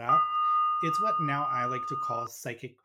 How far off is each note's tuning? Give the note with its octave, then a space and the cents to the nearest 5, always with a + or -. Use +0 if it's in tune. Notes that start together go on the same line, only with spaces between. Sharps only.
D#6 -25